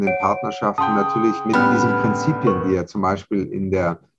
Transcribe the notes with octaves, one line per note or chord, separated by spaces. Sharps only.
C#5 F#5 D7
C#3 F#5 G5 A5 C6 D#6
A1 D2 G3 B3 B5 F6
A#4 B4 C#6